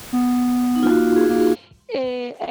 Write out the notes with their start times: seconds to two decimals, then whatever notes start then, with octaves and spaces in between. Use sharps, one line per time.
0.13 B3
0.76 D#4
0.83 F4
0.90 A#3 F#4
1.16 G#4
1.29 A#3